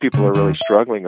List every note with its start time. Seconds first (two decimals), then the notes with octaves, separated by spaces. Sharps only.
0.14 C#3 A3
0.35 D#2 D#3
0.61 E5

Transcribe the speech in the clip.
people are really struggling